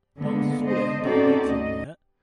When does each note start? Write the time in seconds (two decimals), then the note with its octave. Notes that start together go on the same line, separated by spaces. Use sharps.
0.18 D3 G#3 A#3 B3
0.65 D4 C5 D#5
1.03 C4 C#4 D#4 F#4 A4 D5
1.43 D2 D#5